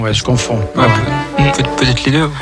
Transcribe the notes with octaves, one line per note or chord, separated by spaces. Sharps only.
F#2 D3
F#2 C#3 E3 E4
D4
F#2 D3 C#4
D4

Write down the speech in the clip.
Ouais, je confonds. Bah, Ouais, Mm. peut- peut-être les deux ouais.